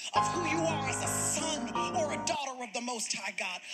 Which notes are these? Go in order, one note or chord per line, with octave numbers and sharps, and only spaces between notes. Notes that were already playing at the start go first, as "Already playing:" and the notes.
G#1 G#5 C6
G#1
D#3
G#2
G#1
G#1
G#2
D4
A#3
F3 A#5 D6
G#2
D4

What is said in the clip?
of who you are as a son or a daughter of the Most High God.